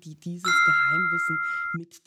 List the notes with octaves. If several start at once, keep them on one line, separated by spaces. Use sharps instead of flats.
E6 F6 C7